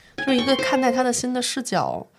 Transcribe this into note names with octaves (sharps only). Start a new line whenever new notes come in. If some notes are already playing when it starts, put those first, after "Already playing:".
G#5
G5
C#6
C6
C5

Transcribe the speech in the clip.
就是一个看待他的新的视角。